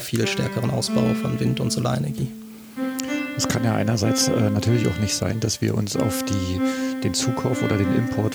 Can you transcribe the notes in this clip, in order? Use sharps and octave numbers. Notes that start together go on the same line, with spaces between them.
G3
A3
C4
D4
C4
C4
D4
C4
C4
C4
D4
C4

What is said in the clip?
viel stärkeren Ausbau von Wind- und Solarenergie. Es kann ja einerseits äh, natürlich auch nicht sein, dass wir uns auf die, den Zukauf oder den Import